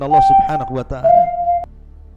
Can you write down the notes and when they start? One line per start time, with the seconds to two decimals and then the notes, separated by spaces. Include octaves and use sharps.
0.11 G5
1.04 E5
1.09 F5
1.45 F5